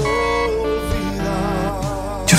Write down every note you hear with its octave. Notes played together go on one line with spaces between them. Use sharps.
C#5 B5 C#6
D4
E3 G3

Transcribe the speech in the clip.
Yo